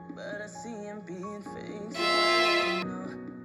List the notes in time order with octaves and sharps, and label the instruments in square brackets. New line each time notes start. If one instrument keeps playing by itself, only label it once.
[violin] F4 E5